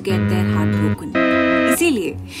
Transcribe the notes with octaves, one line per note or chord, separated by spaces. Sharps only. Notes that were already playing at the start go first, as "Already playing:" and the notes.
G#2
C4 E4 D#5